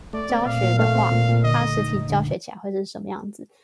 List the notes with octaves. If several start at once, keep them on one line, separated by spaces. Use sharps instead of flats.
A3 D5
C4
A#2 F5
A#2
A3 F5
C4
A#2
A#2
D3 D#5
A3
D#4
F2
D3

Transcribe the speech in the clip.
教学的话，它实体教学起来会是什么样子？